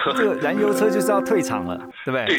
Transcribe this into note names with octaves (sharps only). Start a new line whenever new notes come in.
C4 C5 E5
C4 D5 E5 F5
F3 F#4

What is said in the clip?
这个燃油车就是要退场了， 对不对？